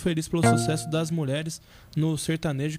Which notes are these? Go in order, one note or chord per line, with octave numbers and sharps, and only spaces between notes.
A#2 A#3 F5